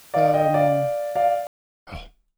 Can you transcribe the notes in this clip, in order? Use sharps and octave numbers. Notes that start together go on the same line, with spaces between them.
D5 F5
D#5 G5
D5 F5
D5 F5